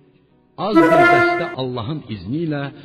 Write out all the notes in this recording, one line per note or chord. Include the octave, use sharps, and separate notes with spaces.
E4
B4
E5
F4